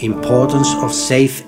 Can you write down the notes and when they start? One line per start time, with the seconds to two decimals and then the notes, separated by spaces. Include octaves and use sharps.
0.11 E2 D3 A3 D4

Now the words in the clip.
importance of safe